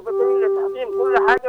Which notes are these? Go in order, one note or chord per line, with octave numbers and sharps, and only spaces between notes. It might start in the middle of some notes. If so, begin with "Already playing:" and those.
G4
G4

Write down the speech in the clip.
فكري لتحطيم كل حاجة